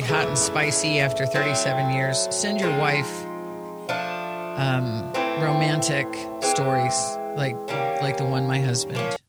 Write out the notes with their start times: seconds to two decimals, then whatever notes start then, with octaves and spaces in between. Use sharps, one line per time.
0.08 C#3 E3 A3
1.34 F#3 A3 C4 E4
2.62 F3 G#3 C4 D#4
3.89 F3 A3 D4
5.14 A2 E3 A3 C4
6.42 E3 G#3 C4
7.68 D#3 G3 A#3 C#4
8.95 F3 A#3 C#4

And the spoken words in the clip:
hot and spicy after 37 years? Send your wife um, romantic stories like like the one my husband